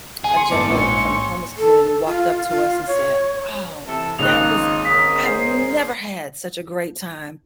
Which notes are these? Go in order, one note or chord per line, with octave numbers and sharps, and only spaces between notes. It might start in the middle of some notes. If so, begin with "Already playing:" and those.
G#4 G#5
C6 C#7
G1 G#2 D5 A5 D6
A#1 C#4 C6 C#6
A4
F4
F4
C#5
C3 E3 A4
G#1 C#3 A#3 D#4 F4 F#6 F7
G#2 C#4 A#4 D#6 B6
G#4 C5 C7